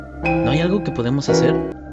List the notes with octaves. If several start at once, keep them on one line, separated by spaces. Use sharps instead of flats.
E3 C5 G5 D#7
E3 C#4 E4 F#4 A#4 B4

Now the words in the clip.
¿No hay algo que podemos hacer?